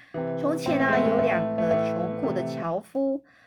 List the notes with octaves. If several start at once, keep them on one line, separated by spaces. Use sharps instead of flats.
C3 E3
A2 E3 C4
A3
G#3
A3
G#3
A2 E3 A3
A3
A3
A2 E3 A3
C3 E3